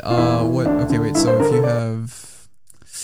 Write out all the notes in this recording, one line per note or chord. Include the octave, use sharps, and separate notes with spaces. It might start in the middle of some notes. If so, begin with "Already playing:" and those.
F4
E2 E4
E3
D2 D4
D3
G2 E4
C5
D3 A#4
A4
D5